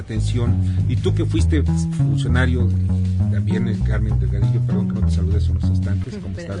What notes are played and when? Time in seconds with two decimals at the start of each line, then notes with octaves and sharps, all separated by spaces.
0.17 G#1
0.47 F#2
0.77 G#1
1.08 G#1
1.39 E2
1.68 E3
1.99 C#3
2.29 E2
2.59 F#2
2.89 F#2
3.20 G#2
3.51 F#3
3.81 B1
4.11 B1
4.42 B2
4.72 F#3
5.02 E2
5.32 E1
5.63 F#2